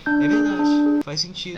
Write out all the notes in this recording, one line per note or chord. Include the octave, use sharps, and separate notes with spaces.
D4 G6
G#4
D4
G#4